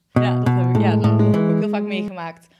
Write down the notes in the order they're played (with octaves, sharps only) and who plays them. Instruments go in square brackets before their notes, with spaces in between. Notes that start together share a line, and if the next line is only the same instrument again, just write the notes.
[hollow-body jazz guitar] B2
B2
[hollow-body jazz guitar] A2 [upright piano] G#3
[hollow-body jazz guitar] A2
[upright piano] G#3
[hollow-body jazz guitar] E3